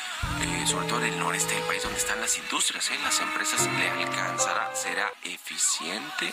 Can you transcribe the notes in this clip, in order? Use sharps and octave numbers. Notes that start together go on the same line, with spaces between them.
B2 E3 D4 A#5
A4 D#5
B4 A#5
F4 F#6
G#3
D#4 E6
G#2 C3 F4
D5
C5 G5
B4